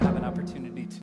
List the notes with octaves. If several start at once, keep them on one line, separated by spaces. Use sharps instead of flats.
F3 F#3 G#3 A#3